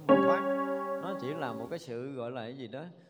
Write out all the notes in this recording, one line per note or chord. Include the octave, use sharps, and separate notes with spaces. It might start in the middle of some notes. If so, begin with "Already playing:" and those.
G3 C#4 C#5